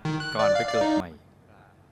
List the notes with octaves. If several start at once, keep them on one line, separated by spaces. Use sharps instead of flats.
D#3
F#6
D5
F5
D5
D#4